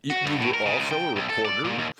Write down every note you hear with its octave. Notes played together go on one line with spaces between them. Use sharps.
F#4
G2
A2
A#4
C#3
C#2
G5
B1
A4
D5
A#2
D#2